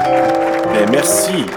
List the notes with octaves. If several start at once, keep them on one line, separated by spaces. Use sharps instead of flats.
E4 C5 D5 D#5